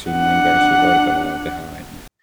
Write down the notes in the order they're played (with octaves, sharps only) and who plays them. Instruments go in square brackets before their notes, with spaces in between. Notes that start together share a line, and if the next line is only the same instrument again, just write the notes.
[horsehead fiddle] D4 F#5